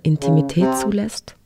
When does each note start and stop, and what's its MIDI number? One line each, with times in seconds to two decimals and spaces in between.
0.21 0.47 49
0.59 0.86 48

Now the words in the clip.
Intimität zulässt